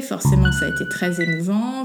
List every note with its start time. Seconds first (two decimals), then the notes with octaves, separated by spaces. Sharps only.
0.25 C#2
0.45 F#6
1.21 B6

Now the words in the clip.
Forcément, ça a été très émouvant.